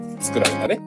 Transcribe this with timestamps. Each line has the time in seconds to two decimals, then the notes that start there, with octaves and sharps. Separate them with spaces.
0.20 G#2 F3 G#3 C#4